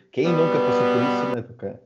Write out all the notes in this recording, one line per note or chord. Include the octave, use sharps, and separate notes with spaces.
B2 G3 B3